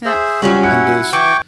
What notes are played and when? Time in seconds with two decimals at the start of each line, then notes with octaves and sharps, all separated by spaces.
0.05 G#4 C5 E5
0.42 F#3 G3 C#4 F4 F#4
0.63 E4 F#5 F#6 C#7
1.13 E3 G5 C#6 D6